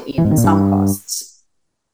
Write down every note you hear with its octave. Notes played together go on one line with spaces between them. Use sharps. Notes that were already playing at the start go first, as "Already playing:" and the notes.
E3
G#2
D#3
A#2
G2